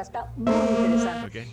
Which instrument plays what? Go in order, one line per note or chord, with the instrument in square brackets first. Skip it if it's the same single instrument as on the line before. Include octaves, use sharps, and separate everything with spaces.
[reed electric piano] A3 C5 E5 [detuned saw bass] A#3